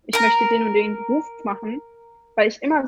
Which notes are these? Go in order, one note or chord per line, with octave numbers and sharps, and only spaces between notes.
A#4 A#5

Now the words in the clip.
ich möchte den und den Beruf machen, weil ich immer